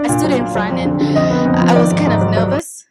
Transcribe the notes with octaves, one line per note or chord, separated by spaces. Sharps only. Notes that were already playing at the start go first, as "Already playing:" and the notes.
Already playing: D4 D5
A#2
F#3
F4
F#3
F2
D3
D3
F2 D#5
B3
F2
F3
D#3 D5
G#2
G#2
F#3
F#3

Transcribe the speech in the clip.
i stood in front and i was kind of nervous.